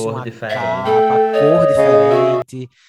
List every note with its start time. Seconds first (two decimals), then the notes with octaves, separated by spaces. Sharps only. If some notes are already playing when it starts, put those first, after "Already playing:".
0.49 E5
0.85 A3 A4 G5
1.34 C#5 D#5
1.77 C#3 D#5
2.10 F#4 E5